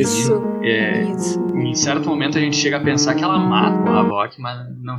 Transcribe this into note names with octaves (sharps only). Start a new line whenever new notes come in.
A#3
G#3
F#3
F3
D#3
D3
D#3
D3
D3
D#3
F#3
G#3
A#3